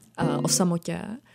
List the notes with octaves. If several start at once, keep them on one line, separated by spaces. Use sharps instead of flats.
D3 A#3 C4 F4 B4 C5